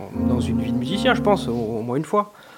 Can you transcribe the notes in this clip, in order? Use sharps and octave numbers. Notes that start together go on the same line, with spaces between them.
F2 C#3 A#3 C4
A#3 C4
D2 C#3 A#3 C4